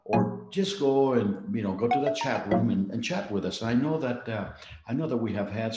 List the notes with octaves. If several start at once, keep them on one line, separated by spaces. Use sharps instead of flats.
A#2 F#3 A#3 G#5
F#5
E5
A#5
G#5
A#2 F#3 A#3 E5